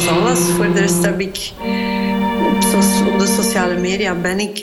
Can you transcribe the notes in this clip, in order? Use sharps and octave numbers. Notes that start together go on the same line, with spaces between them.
E3 F3
G3 A#3 D5 A#5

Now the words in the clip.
is alles. Voor de rest heb ik op, de sociale media ben ik